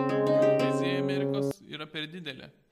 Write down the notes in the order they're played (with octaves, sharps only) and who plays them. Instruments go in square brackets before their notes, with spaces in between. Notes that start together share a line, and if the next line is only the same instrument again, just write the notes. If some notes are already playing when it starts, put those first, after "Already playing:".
Already playing: [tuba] C#3 [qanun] C4
[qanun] G#3
D#4
G4
C4